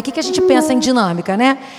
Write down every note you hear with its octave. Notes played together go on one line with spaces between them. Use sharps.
F#4
F#4
D#4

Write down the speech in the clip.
O que, que a gente pensa em dinâmica, né?